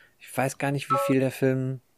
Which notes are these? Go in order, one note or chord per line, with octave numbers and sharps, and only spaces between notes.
C#5 G#5 C#6 E6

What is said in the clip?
Ich weiß gar nicht, wie viel der Film